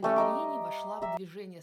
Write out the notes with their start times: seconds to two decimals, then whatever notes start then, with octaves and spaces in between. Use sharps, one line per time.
0.03 G3 A3 C#4
0.16 D#5 A#5 D6
1.02 E5 A#5